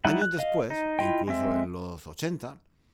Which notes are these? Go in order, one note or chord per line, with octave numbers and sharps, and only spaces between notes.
G3 D#4 E4 F#5
F#6
D#5 F5
D#4
E4 F4 D#5 G5
G#3 C4 E5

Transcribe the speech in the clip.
años después, incluso en los 80,